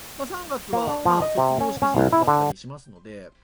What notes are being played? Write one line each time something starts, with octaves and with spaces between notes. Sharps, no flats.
A#3
D4
F3
D#5
C3
C#4
C#4
C2
E4
D3